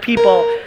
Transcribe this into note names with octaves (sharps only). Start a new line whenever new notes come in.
A#4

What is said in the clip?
people.